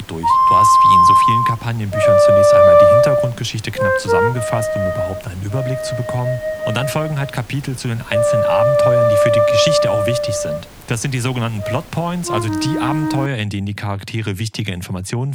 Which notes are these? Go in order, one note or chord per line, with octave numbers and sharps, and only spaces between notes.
A#5
C6
D#5
D5
C5
A#4
D#5
D#5
D5
D#5
F4
D#4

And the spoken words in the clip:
durch. Du hast wie in so vielen Kampagnenbüchern zunächst einmal die Hintergrundgeschichte knapp zusammengefasst, um überhaupt einen Überblick zu bekommen. Und dann folgen halt Kapitel zu den einzelnen Abenteuern, die für die Geschichte auch wichtig sind. Das sind die sogenannten Plot Points, also die Abenteuer, in denen die Charaktere wichtige Informationen